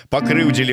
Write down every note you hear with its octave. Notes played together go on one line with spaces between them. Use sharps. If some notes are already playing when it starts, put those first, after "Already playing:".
C3 A#3 D4